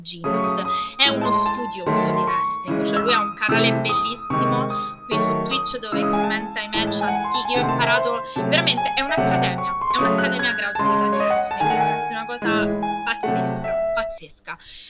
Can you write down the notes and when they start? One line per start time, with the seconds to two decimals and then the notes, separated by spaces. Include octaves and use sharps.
0.24 C#3 F#3 A3 D#6
0.34 C#6
0.44 D#6
0.65 D#6
1.05 A2 G#3
1.21 A5
1.25 C6
1.46 A5
1.86 D#3 F#3 A3 C6
1.98 A5
2.10 C6
2.27 C#6
2.68 C#3 E3 G#3
2.96 E6
3.08 D#6
3.48 C3 E3 A3 E6
3.89 D#6
4.30 C3 D#3 G#3 C#6
4.70 D#6
5.11 D#3 F#3 A3 C#6
5.51 D#6
5.92 C#3 E3 G#3 E6
6.03 D#6
6.13 G#5
6.24 A5
6.74 A2 E3 G#3 A5
6.87 A5
7.01 G#5
7.08 F#5
7.15 G#5
7.24 C6
7.34 A5
7.45 G#5
7.54 C3 D#3 A3 F#5
7.64 C6
7.69 A5
7.82 E5
7.95 C5
8.36 C3 F#3 A3 A5
8.77 G#5
9.09 E5
9.17 C3 F#3 A3 F#5
9.31 F#5
9.58 C#6
9.81 C6
9.91 C#6
9.98 C#3 F#3 A3 D#6
10.18 F#6
10.39 G#6
10.75 A5
10.79 C#3 G#3 C6
11.13 C#5
11.20 D#5
11.30 F#5
11.51 A5
11.60 D#3 A3 G#5
11.70 F#5
11.80 G#5
12.42 A2 E3 G#3
12.82 G#5
13.23 C3 F#3 A3 F#5
13.64 E5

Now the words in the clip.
genius, è uno studioso di wrestling, cioè lui ha un canale bellissimo qui su Twitch dove commenta i match antichi, io ho imparato, veramente è un'accademia, è un'accademia gratuita di wrestling ragazzi, una cosa pazzesca, pazzesca.